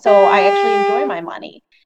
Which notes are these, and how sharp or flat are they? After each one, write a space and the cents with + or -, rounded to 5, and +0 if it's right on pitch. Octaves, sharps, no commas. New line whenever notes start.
G4 +35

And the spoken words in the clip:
So I actually enjoy my money.